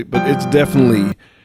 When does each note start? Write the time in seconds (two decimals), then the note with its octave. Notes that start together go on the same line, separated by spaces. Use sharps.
0.14 G2 F3 G5
0.76 G2 F3